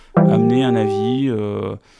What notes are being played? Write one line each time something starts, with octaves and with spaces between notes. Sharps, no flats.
E3 F3 G3 G4